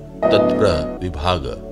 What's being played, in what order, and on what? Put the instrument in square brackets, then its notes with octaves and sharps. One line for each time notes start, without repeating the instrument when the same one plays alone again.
[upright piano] A2 F#3 B3 D4 D#5